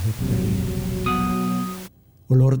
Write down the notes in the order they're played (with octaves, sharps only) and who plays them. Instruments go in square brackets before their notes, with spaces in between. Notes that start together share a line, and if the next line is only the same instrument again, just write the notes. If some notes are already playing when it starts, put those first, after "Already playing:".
[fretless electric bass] E1 A#1 C3 [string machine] F#3
[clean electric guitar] B2 F#5 [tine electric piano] D#6